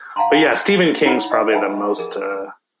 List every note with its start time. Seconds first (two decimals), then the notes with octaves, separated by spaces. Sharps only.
0.16 F5 F#5 A5 A#5 C6
0.34 A4 G#5
1.05 D#4 E4 C#5 F#5 B5
1.32 D#5
1.52 B4 E5 F#5 G#5 A5 B5
1.99 G#4 A#4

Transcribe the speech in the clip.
but yeah, Stephen King's probably the most uh,